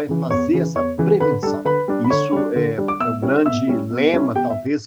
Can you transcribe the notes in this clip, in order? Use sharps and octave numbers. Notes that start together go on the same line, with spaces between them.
C#3 E3
E2 C#5 C#6
C#3 E3
E2 C#5 C#6
C#3 E3
D3 B4 B5
G3 D4 A4 A5
D3 B4 B5
G3 D4
B5
D3 C#5 C#6
G3 D4
D3
G3 D4
D6
B2 E5 E6
G3 C#4 E4
B2 E5 E6
G3 C#4 E4
B2
G3 C#4 E4
B2 G4 G5
E5